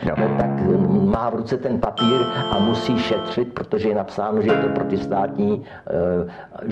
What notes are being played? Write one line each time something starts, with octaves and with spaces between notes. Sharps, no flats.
C#2
F3 A3 E6 G7
C#3 E3 G#3 F5